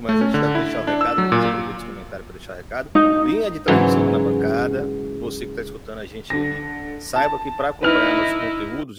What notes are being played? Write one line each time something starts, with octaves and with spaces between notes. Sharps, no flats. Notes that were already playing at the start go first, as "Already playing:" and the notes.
A3
C#4
D3
E4
D4
E6
F#3
A#2
D#4
G#2 C#3 E3 F#3
D3 A#6
A5
D#4 E4 B4 F6